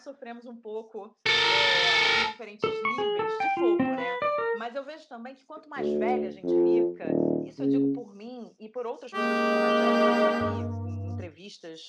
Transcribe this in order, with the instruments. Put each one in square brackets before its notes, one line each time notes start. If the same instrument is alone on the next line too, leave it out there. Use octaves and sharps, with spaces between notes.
[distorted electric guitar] A4 A#4
[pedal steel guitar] A4
C#6
G#4
A4
G5
F4
C4
B4
D5
A#4
[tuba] D2
F2
D#1
C#3
[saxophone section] G#2 C#3 G#3 [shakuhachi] A#3 [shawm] G4
[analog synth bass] G2